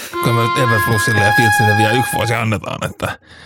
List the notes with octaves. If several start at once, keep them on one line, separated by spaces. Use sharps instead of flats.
F4
G#6
G#5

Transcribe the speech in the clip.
kyllä me nyt Everflussille ja Fieldsille vielä yksi vuosi annetaan, että